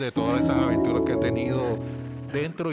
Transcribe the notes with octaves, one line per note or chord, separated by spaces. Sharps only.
E2 C#4
D#4
E2
E4
E2
F#4
E2 A4
C#5
B2